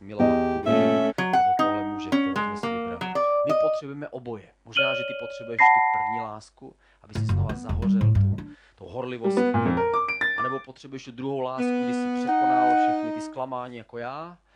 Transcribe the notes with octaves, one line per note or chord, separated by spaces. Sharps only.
E2 G4 D#5
A#2 A3 C#4 E5
F#3
F#5
D#4
C#4
G#3
A#3
F#3
D5
D#5
C#5 D5 F6 D#7 F#7 G7
F#5 A5 B5 A#6 C7
A2
F#1
B3
E1
G3
A2
G2
D4
G3
B3
A#2
F2
A#4
D6
D7
A6
D6
B3
D#4 F#5